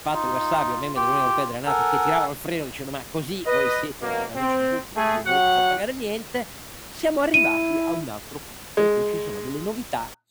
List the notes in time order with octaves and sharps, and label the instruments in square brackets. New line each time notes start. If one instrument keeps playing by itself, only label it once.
[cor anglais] D#4 [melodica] F4
[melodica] F4 [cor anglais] G4
[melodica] A4 F#5 G#5 [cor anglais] A#4
[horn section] B4 D#5
F#2 B2 A#3
C4
A3 G#4
F#3 F#4 G4 F#5
[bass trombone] E4 [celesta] D#7
[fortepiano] G#3